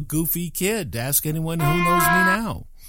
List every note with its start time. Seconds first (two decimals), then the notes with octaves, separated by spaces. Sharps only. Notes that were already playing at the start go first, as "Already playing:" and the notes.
1.59 F4
1.98 E4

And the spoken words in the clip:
goofy kid. Ask anyone who knows me now.